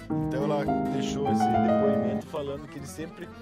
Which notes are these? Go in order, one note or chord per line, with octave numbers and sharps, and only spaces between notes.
D#3
G#3
C3 F5
G#3
A2 G5
F#5
A2 F5
D#5
G#3 D5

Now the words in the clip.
Então ela deixou esse depoimento falando que eles sempre